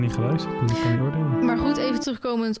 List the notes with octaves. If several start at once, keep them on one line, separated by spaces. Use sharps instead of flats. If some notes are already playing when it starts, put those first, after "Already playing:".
Already playing: E3 G3 C4
G4
A4
E4
E3 A3 D4
E4
D4